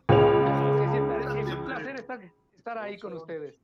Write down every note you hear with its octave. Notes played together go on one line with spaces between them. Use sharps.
C#2 C#3 F4 C#5 F7